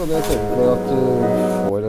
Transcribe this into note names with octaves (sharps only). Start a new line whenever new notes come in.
G#2
F#3 B3 D#4
G#2
F#3 B3 D#4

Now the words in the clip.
og det sørger for at du får